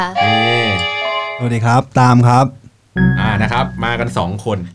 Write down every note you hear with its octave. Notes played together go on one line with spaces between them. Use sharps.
G#4 D5 F5 G5 G#6
E5 C6
C2 F#3 G#6